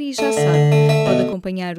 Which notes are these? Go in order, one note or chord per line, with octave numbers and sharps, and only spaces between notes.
A3
D3
D3
A3
A3 E5
B2